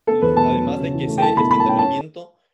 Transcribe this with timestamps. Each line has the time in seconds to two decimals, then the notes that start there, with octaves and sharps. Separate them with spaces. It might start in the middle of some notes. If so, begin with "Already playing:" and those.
0.07 B3 A4
0.22 E2 B4
0.37 B2 A5
0.51 F#3
0.65 C#4
0.79 C#3
0.94 E3
1.08 A3
1.18 G5
1.22 E4 A5
1.37 B2 B5
1.51 A3 B5
1.60 A5
1.65 C#4 G5
1.78 C#4 A5